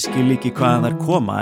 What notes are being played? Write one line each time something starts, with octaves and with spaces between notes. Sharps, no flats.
G#3 B3 C#4 F4 F#4 G#4
D#3 E3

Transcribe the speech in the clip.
skil ekki hvaðan þær koma